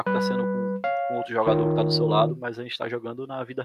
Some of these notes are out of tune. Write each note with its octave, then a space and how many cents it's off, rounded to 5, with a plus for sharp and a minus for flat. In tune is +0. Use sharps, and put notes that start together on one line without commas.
G3 -30 B4 +0
C#5 +0 F5 +0
D#3 +0 F4 +0 C#5 +15